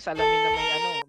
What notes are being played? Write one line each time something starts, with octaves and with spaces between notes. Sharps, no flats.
A4
A#4